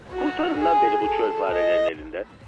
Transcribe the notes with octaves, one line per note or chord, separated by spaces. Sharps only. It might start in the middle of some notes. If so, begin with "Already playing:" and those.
F#4
G#4
A4
D#5